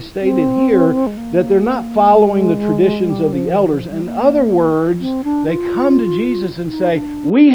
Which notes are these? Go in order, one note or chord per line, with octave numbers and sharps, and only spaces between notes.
C4
G#3
A#3
G#3
G3
F3
D#3
F3
G3
A#3
C4
D4
F4
D#4
D4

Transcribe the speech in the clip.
stated here, that they're not following the traditions of the elders. In other words, they come to Jesus and say, we